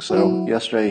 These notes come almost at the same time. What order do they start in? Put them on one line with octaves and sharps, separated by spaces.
F#4 F#3 E4